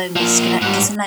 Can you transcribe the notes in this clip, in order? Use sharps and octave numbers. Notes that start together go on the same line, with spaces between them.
F3 A#3
G#2 G3